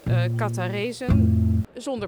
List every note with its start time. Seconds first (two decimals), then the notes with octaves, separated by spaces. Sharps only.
0.06 A#2
1.08 F2 A2